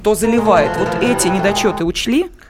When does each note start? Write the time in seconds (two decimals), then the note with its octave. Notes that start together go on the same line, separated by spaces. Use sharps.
0.24 A#3
0.38 G#3
0.45 A3
0.57 F3
0.65 F#3
0.78 E3
0.86 F3
1.01 F#3
1.07 G3
1.19 F#3
1.27 G3
1.39 A3
1.48 G#3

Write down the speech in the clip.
то заливает. Вот эти недочеты учли?